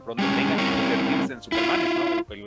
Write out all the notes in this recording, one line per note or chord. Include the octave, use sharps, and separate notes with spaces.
G3 G#3 C#4
G3 C4 C#4 E4 A#4 C#5
E4 F4